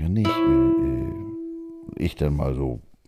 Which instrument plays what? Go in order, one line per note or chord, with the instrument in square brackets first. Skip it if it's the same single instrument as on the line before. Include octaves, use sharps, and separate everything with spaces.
[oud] E4 C#5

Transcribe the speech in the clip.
ja nicht. Äh, äh, ich dann mal so